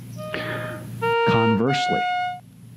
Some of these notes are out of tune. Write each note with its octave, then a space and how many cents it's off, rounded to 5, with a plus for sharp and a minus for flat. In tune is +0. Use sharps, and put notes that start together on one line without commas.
D#5 -15
A#4 -5
F#5 -40